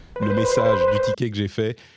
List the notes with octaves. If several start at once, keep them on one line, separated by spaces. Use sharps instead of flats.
B4
C5
B4
C5
B4
C5
B4
C5
B4
C5
B4
C5